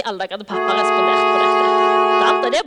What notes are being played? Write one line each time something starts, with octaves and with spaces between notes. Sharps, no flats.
A3 F#4 G#4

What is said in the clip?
i alle dager hadde pappa respondert på dette? Det er